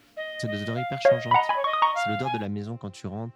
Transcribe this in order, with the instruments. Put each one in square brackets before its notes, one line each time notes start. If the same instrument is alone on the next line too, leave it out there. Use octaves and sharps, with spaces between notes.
[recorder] D#5
D#5
F5
[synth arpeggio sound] C#5 F5 [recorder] D#5
[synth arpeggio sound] B5
[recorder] D#5 [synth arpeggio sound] F#5 A#5
[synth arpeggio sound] G#5 B5
[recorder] C#5
[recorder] D#5 [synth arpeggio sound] C#6
[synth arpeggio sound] D#6
A#5 C#6
[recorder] F5
G#5